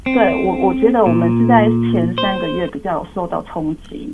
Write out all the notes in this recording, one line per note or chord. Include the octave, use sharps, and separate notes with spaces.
C4
A#2
C5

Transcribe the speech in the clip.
对我，我觉得我们是在前三个月比较受到冲击。